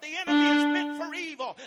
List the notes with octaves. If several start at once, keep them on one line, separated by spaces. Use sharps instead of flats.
D4